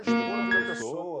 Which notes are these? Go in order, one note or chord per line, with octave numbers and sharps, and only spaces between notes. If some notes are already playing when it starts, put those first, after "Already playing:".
A#3
G#6